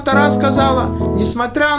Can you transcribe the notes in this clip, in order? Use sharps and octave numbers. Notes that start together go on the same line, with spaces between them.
G#2 G#3 B3
E2 B2 A3 E4
E2 B2 A3 E4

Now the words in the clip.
Тара сказала, несмотря